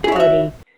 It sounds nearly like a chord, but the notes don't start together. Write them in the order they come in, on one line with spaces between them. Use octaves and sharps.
G#4 E4 C#5 F#4 E5